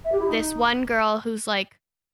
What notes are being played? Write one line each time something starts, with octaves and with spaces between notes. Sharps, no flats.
E5
G4
E4
D#4